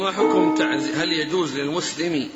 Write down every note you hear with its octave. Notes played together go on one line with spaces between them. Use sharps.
D#4 A4 A5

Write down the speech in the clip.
ما حكم تعزي هل يجوز للمسلم